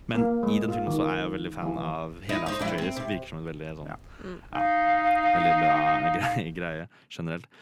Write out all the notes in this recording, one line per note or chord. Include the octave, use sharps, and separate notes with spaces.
A#3
G#3
F4
D#3
E3
D#4 E4
D#4 C5
F2 D4 E4
C4
C3
D#4 F5